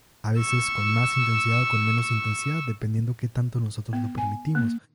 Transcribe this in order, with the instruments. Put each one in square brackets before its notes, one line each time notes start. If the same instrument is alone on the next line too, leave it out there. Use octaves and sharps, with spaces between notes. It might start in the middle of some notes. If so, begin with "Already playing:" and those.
[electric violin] C#6 E6
[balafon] B3
G#5
A#3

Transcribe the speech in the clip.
a veces con más intensidad o con menos intensidad, dependiendo qué tanto nosotros lo permitimos,